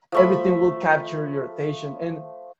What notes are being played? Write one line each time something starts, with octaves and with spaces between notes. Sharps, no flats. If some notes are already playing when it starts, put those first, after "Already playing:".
F3 A3 B5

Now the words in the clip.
everything will capture your attention. And